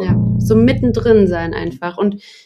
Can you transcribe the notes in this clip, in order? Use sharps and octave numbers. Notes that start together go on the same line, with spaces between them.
F#1 A#2 F3 G#3